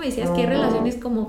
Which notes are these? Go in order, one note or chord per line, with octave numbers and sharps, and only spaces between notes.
F3
D3 F3 G3 A3 A#3 E4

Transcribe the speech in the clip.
decías, que hay relaciones como